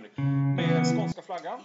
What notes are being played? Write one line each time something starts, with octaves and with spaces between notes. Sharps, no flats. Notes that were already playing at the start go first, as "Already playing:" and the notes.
C#3
E3 B3